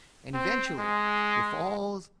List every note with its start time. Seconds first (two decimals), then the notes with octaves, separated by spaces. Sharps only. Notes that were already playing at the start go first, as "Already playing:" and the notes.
0.34 C4
0.78 G#3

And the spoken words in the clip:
And eventually, if all